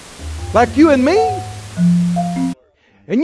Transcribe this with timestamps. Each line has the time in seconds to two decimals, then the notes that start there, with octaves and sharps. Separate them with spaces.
0.19 D#2
0.38 F#2
0.66 A3
0.91 C5
1.16 F#5
1.28 G#2
1.77 F3
2.16 F5
2.36 C4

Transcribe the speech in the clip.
like you and me. And